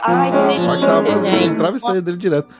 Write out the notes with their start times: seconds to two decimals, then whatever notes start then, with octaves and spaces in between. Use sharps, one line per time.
0.08 F3
0.32 G#3 C#4
0.57 F3
0.82 G#3 C#4
1.07 G#2
1.32 E3 A3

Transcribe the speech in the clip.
Ai, que delícia, O parque tava vazio, gente. a gente entrava e saía dele direto.